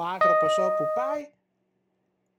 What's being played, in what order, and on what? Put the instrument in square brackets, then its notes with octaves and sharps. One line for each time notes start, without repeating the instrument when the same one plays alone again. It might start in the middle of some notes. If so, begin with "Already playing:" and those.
[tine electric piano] D#5